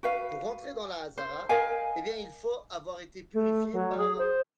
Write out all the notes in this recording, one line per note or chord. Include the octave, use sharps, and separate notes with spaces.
F#4 B4 F5
C5
A#4 D#5 F5 G#5
A3
F#3
G#4
C5